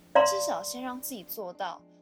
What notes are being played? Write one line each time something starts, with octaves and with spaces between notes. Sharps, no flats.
D5 F5 A#5 C6